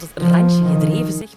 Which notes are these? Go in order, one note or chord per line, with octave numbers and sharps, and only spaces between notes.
F3
D#3